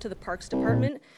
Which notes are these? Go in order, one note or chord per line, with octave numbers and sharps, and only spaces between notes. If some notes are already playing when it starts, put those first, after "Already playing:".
C2
A#2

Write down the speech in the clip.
to the Parks Department